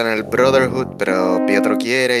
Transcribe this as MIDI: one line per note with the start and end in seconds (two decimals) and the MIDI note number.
0.17 1.01 30
0.17 1.01 41
1.09 1.83 60
1.09 1.83 63